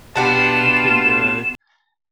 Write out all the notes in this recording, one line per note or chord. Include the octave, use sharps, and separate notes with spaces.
B2 B3 D4 F4 G4 F#5 A5 E7